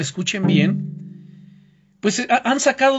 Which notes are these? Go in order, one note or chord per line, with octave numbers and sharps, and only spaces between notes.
D3 F3 G3